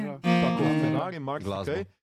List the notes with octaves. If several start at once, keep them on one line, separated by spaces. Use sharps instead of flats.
F3 A#3
D#3